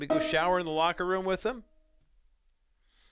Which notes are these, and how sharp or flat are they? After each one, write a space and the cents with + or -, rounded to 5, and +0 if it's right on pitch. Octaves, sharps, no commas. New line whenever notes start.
D#4 +0 E5 -35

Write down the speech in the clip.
me go shower in the locker room with them.